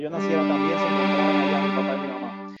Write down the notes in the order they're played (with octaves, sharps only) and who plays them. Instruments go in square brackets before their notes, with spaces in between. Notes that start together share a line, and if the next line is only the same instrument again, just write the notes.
[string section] G3 D4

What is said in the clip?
yo naciera también se encontraran allá mi papá y mi mamá.